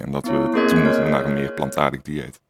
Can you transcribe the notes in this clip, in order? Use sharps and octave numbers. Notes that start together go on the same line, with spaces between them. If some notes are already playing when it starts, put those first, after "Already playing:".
B3 E4 C#5
A#3 C4 G#4 A#4 D#5 G#6
C#5 F6